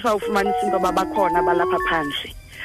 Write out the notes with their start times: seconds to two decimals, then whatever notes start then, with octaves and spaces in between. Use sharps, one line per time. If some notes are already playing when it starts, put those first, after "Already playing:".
0.22 A#4
0.46 F#5
0.68 F4
0.89 D#4
1.16 A5
1.37 F#4
1.62 C#6
1.80 A6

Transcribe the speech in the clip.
sawufumanisa into yoba bakhona balapha phandle.